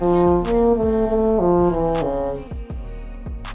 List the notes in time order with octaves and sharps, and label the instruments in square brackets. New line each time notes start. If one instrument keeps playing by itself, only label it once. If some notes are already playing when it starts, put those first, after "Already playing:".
Already playing: [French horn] F3
A#3
A3
A3
F3
E3
C#3